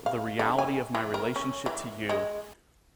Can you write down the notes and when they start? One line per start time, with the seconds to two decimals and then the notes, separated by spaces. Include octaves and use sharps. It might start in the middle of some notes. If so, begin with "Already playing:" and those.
0.06 F5
0.39 D3
0.58 G#5
0.95 E3
1.14 A#4
1.36 C#4
1.66 E3
2.09 G#3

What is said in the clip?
the reality of my relationship to you